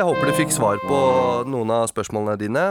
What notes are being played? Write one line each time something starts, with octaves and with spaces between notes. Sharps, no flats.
C2 C3 D#3 C5
C5
F#2 D#3